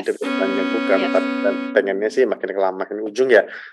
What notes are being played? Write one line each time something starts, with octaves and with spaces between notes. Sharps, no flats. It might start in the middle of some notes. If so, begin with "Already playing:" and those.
B3 C#4